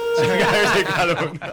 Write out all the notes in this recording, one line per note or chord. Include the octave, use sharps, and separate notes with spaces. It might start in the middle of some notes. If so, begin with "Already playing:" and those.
Already playing: A#4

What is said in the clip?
Si cal, si cal un...